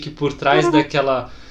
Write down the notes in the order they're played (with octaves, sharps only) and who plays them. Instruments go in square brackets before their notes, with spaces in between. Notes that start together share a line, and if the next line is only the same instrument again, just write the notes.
[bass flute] F#4
F4
D#4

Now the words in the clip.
que por trás daquela,